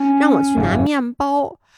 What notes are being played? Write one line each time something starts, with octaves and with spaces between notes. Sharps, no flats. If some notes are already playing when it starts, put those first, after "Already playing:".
Already playing: C#4
G#1 F#2 C#3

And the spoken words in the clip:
让我去拿面包，